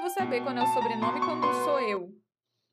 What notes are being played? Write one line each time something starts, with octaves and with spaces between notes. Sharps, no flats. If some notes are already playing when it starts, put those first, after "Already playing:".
Already playing: G5
B2
B2 A5
A#5
B2 C6
C#6
B3 C6